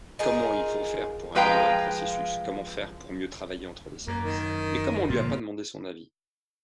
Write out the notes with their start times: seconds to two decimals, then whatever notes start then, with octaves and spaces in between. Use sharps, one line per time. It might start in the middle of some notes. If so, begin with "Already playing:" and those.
0.19 D#4 F4 G#4 A#4
1.35 F3 G#3 B4 F5 G5 A#5
4.07 F#2 A#3
4.25 D#3
5.10 A#2 D3 F3 F4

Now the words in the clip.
comment il faut faire pour améliorer le processus, comment faire pour mieux travailler entre les services. Mais comme on ne lui a pas demandé son avis,